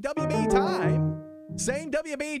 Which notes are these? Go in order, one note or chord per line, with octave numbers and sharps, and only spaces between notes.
F#2 D#3 F#3 D#4 D#5
A3 A4
G3 G4
F#3 F#4
F#2 D#3 F#3 D#4
G2 E3 G3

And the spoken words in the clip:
WB time. Same WB